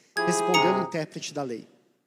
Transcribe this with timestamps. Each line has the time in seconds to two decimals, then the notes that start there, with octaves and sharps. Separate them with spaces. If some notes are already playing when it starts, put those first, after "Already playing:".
0.17 F3 E4 G4 G#4 G#6
0.54 G2 C3 G#3 A#5 D#6 C#7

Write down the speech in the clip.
Respondeu-lhe o intérprete da lei,